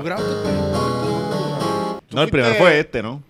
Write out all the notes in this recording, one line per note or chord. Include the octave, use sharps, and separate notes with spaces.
G#2 D#3 F#3
F2 D3 G3
B2 G#3 C#4 F4
C#3 E3 G#3
D3 F#3 A3
F3 G#3 C#4 E4 G4